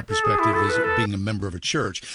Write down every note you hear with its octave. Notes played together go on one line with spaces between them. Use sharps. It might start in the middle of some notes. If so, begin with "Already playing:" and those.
A4
G#4
E4
A4
B4
A4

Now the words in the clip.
perspective as being a member of a church.